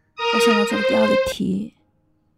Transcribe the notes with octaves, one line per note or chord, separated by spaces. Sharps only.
A#4 A#5 D#6
C5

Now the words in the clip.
我想到做的第二个题，